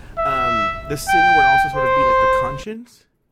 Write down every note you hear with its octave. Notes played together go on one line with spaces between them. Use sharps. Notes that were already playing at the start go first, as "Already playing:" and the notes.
E5
G5
C5